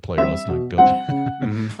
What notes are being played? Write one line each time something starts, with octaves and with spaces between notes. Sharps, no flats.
G3 C4 E5
B2
G3 C4 F#5
C#3